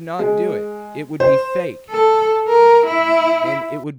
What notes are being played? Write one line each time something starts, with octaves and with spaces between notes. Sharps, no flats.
G#3
C5
A4
A#4
E4